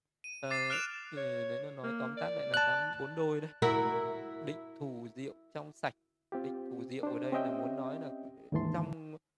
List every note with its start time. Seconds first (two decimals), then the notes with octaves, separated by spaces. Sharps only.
0.24 D#7
0.50 D6 A6 C7
0.70 F6 F#6 D7 E7 F7
1.17 C#5
1.84 A#3
2.18 D5
2.54 A5 F#6
3.62 E4 F#4 A#4
6.32 C4 F4 G4
7.03 D4 C5
7.32 C4 C#4 G4 D#5 E5 G5
8.52 D#2 G#2 D3 E3 A5 C6